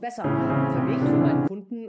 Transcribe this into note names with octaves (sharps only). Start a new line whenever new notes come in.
A2 C#3 E3 C#4
C4
C#3 C#4
C3 C4
A2 D3 E3 D4
C#3 C#4